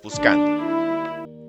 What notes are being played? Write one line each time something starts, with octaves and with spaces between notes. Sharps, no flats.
D4
E4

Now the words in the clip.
buscando.